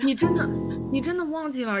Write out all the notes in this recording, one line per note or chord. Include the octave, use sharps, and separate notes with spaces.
D#1 B2 E3 G#3 B5